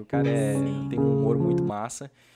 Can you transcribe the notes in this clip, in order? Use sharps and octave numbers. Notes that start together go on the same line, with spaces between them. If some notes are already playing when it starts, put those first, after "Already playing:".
C#3
C#4
C#3
F3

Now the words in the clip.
O cara é, tem um humor muito massa.